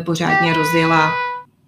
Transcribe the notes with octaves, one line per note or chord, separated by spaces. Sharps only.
G4
B4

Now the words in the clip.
pořádně rozjela,